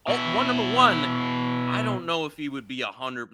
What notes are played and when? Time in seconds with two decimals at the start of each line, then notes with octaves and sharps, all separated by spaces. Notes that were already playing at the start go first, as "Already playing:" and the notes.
0.08 B2 E4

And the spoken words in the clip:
Oh, one number one, I don't know if he would be a hundred.